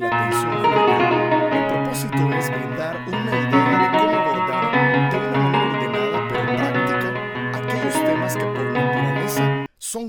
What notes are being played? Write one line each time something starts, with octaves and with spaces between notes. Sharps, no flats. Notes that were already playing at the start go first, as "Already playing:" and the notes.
Already playing: F4
A#2
A#2
G#3
A#4
G#3 G#4
B2 F#4
F4
G#3 D#4
B2 D#4
G#3 C#4
C#3
C#3
C#3
B2 B3
G#3
B2
B2
B2 A#3
B2 B3
F#3 C#4
B3
F#3
F#4
F#3 D#4
F#3
F#3
F#3
A#3
C#3 B3
C#3
G#3
C#3
G#3 A#3
G#3
G#3
A#2
B2 B3
B3
B2
C#4
F#3 B3
B2
G#3
B2
G#3
B3
G#3
C#4
B2 D#4
B2
G#3
B2
C#3 B3
C#3
G#3
C#3